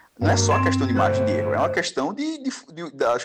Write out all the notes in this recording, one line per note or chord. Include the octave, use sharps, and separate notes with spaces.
G#1 G2 F#3 A#3
C4 C6 G#6 E7
G1 A2 C5 F#6